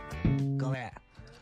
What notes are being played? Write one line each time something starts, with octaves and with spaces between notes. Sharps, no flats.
C#3